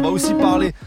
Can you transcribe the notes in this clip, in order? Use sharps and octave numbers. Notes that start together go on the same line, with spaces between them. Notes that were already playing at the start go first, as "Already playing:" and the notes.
Already playing: C#4
D#4
C#4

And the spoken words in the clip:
va aussi parler